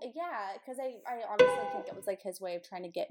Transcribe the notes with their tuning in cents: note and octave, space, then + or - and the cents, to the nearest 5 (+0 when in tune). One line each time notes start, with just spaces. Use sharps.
B4 +25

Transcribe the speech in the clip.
Yeah, because I, I honestly think it was like his way of trying to get